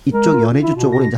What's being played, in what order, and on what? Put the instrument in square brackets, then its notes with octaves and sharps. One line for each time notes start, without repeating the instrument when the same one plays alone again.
[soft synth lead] G#3 [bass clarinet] A#4
[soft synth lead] F4
[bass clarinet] E4
B2
[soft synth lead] A#6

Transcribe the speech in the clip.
이쪽 연해주 쪽으로 이제